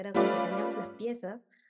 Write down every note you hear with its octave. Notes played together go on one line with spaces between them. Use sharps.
G3 A3 C#4 F4 B4 D5